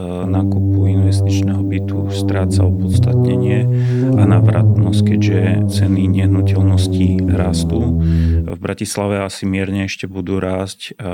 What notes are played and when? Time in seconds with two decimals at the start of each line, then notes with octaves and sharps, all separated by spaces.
0.23 G2
2.40 F#2
2.51 G2
2.63 F#2
2.93 B2
4.02 C3
4.16 G#2
4.29 A2
4.42 A2
4.57 A2
4.64 G#2
4.72 G2
4.78 G#2
5.65 G2
6.73 F#2
7.28 E2